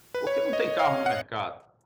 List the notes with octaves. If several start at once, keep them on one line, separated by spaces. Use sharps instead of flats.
B4
C#5
D#5
F5
F#5